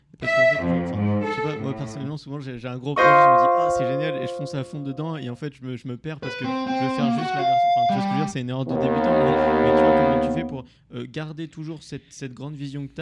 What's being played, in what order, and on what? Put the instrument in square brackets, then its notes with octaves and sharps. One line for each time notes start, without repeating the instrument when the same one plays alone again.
[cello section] E5
F2
G#2
A4
A2
[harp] F4 C5 D#5 C#6
[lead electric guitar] B4
C4
C4
A#3
F#4
F5
G3
[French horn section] D#2 B3